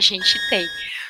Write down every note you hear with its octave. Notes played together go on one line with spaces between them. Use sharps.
G#6 A#6